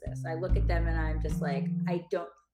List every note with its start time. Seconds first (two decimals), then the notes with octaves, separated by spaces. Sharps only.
0.07 C3
0.49 A1 D3
1.29 D#3 F3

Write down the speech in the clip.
this. I look at them and I'm just like, I don't,